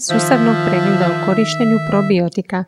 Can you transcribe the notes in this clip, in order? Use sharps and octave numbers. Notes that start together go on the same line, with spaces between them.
D#3 F3 E5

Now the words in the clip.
sustavnog pregleda o korištenju probiotika